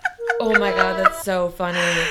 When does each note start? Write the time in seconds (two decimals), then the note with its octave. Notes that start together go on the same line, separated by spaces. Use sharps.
0.18 A#4
0.63 E4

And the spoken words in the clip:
Oh my god, that's so funny.